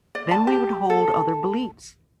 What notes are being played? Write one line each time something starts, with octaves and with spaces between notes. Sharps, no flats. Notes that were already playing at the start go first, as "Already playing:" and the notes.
D5
A5
G4
A4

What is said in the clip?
then we would hold other beliefs.